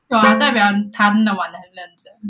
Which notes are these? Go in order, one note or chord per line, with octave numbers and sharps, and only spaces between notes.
A3 C5 C#6 A#6 D7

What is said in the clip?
对啊，代表他真的玩的很认真。